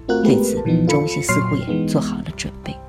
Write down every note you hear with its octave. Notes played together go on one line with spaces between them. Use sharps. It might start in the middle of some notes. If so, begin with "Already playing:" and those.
A3 C4 F4 F#4 A#4 F#6
G#3 A3 B3 G4 A#4 B4
A#2 E3 F3 B3 D#4
F4 A4 B5 C#7
A#2 F#3 C#5 C6 F6 C7
E3 G#3 B3 D#4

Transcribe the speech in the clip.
对此，中信似乎也做好了准备。